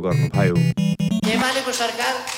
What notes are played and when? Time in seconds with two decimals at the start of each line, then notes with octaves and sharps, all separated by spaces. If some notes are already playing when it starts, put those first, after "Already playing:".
0.11 B2 D3
0.34 C3 E3
0.55 C3 E3
0.77 E3 G3
1.00 E3 G3
1.11 F#3 A3
1.22 F#3 A3
1.33 G3 B3